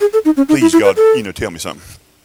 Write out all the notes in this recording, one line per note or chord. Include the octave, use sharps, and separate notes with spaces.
G#4
A4
D#4
C#4
D#4
E4
E4
B4
A4